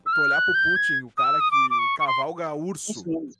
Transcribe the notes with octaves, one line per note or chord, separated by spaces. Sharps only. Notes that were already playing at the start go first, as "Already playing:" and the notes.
E6
F6
F#6
G6
G#6
D#6
E6
D#6
D6
D6
C#6
C#6
C6